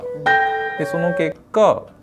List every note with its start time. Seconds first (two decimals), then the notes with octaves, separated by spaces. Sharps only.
0.01 B4
0.26 A4 G5 G6 A#6
0.77 C#5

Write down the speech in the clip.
うん。でその結果